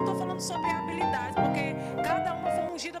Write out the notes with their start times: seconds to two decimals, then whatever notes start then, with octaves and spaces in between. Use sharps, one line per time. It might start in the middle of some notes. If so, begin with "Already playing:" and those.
Already playing: B2 F#3 A3 C#4 A#5 C6
0.55 A#5
0.64 A5 B5
1.01 G5 A5
1.37 C3 D#3 G3 F5 G5
1.98 F5
2.09 E5 F#5
2.45 D#5 F5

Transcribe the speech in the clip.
estou falando sobre habilidades, porque cada uma foi ungida